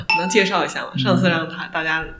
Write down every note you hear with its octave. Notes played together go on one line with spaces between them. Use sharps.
A5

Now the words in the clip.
能介绍一下吗？上次让他大家